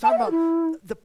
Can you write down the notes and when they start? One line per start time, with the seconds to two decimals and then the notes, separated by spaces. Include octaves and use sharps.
0.03 A5
0.10 E5
0.17 F#5
0.24 A4
0.30 E4